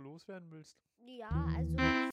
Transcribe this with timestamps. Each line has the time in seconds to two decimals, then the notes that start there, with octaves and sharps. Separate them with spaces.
1.31 D#2 E3
1.78 C4 E4